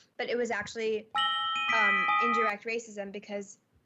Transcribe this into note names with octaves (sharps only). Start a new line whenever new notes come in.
G#5 E6 A#6 F#7 G7
D#7
D#6 B6 D7
G#5 D#6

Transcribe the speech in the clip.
but it was actually um, indirect racism because